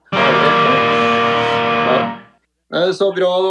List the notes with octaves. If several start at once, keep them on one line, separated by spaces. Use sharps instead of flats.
G3 A#3